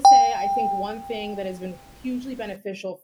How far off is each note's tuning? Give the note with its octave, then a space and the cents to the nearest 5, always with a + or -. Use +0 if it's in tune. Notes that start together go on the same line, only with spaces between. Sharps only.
G5 +20